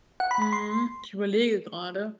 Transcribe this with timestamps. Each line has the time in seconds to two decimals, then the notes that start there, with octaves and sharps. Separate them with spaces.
0.20 F#5
0.31 B5
0.42 B5
0.53 C6